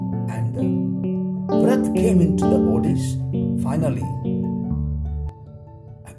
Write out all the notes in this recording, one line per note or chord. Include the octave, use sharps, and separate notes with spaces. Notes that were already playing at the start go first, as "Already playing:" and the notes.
Already playing: A#2 F#3 C4
A#2
F#3 C4
F#3
A3 D4 G4
F#3
A3 D4 G4
C3
F#3 A#3
C3
F#3 A#3
D2